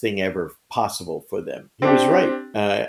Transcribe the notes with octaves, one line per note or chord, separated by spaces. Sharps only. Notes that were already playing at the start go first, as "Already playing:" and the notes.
C4 D4 G4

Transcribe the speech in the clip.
thing ever possible for them. He was right. Uh,